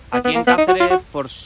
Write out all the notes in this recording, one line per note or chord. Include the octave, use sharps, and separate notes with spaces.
B3
B3
A#3
B3
D#4
F#4
F4
F#4